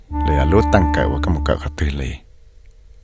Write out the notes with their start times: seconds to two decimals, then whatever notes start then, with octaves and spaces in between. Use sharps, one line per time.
0.11 D2 D4